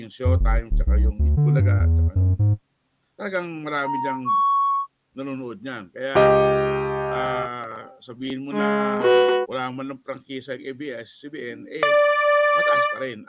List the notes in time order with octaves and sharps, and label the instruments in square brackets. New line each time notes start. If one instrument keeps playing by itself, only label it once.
[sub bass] F2
F#1
D1
B1
D2
D3
G2
E2
F#2
G#2
[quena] A#5
C#6
[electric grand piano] C#2 G4 D#5
[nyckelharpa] G#3
F#4 B4
[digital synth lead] D5